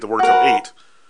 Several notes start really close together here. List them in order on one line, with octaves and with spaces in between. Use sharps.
F#4 A#4 F#5 B4